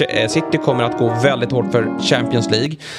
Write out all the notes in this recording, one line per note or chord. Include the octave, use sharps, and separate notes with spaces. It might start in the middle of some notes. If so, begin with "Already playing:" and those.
Already playing: F#4
D#4
E4 G4 A#4 D5
D#4 F4
F#4 G4 A#4 D5
D#4 F4
F#4 G4 A#4 D5
G3
A#3 C#4
G3 F4
A#3 C#4 F4
G3 E4
A#3 C#4 E4
G3 E4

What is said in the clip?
eh, City kommer att gå väldigt hårt för Champions League.